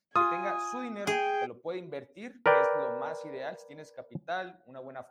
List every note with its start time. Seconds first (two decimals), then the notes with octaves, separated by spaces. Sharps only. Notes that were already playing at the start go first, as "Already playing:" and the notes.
0.16 F4 G#5 D#6
1.07 G#4 G5
2.46 A#4 B4 D5 G5